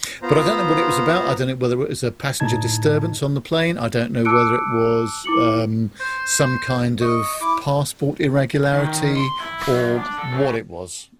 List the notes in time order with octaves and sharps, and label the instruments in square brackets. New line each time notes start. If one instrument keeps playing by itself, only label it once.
[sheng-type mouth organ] B3 F4 C5 A#5
[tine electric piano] A2 D3 D#4 A5 G#6
[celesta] A5 D6 E6 F#6 C#7 D7
E4 D6 C#7 F#7
[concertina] C5 C6
D#5 C#6
E4 D6
[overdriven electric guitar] D#3
C6
E4
F#2
D4
A4
C#3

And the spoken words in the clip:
But I don't know what it was about. I don't know whether it was a passenger disturbance on the plane. I don't know whether it was um, some kind of passport irregularity or what it was.